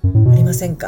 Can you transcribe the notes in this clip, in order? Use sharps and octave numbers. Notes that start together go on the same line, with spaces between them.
F#2
A2
B2